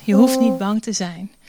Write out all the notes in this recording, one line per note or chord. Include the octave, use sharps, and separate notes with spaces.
C4